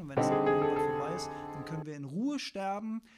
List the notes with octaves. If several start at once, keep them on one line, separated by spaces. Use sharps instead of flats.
D3 G3 C4 D#4 G4
G#4
G#4
A4
A4